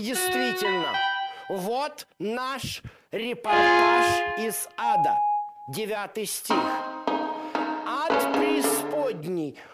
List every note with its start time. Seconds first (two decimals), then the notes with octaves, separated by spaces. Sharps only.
0.15 F#4
0.65 B5
0.94 G5
3.47 F4 G#4
4.81 G#5
6.50 C4 D#4
7.07 D#4
7.55 D#4
8.10 C#4 E4 B4
8.34 C#3
8.64 D3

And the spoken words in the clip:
действительно, вот наш репортаж из ада, девятый стих. Ад преисподней